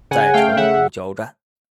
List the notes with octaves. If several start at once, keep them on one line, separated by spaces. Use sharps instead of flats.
C#3 F#5 G#5
A3 F5 G5
C#3 E5 F#5